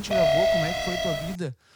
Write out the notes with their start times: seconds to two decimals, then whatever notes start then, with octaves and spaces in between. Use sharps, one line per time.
0.11 D#5 E5